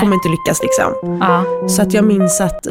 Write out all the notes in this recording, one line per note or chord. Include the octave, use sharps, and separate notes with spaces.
C6
C5
F3
B4
F#3
D#5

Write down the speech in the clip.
kommer inte lyckas liksom. Ja. Så att jag minns att,